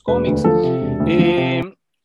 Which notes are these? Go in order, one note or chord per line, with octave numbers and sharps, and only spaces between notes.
E1 B4
D2
F3 A4
C3
E1
D2
F3
C3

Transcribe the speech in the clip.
cómics. Eh,